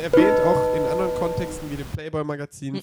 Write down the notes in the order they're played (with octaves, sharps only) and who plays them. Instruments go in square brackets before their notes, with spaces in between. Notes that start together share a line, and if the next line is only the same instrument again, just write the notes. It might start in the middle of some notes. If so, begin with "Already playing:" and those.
[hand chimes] D#4 B4